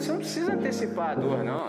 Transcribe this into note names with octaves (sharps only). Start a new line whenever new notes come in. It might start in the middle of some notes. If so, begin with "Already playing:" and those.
Already playing: D#3 G#3 C#4 F4
G#2 F3 A#3 C#4
C3 F3 A#3 C#4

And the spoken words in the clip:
Você não precisa antecipar a dor, não.